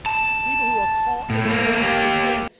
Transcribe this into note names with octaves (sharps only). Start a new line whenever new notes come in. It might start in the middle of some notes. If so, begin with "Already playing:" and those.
A5
A2
A3 A#3
A#3 G4